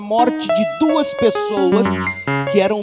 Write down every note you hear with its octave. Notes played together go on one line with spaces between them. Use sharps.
D#4
E5
C#5
C#5
G#4
C#4
G3
F#2
C7
C#3
C#5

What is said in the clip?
morte de duas pessoas que eram